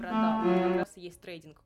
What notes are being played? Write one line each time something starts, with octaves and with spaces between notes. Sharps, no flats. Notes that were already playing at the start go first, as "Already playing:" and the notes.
A3
F#3 F4